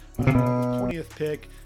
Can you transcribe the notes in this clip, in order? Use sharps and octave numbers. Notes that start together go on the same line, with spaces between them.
B2
C3
B2